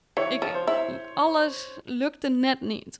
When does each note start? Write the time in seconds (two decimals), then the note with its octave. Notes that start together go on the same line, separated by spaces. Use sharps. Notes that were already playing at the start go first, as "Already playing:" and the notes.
0.17 E3 C#5
0.42 F3
0.55 C5
0.67 E4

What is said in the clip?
ik, alles lukte net niet.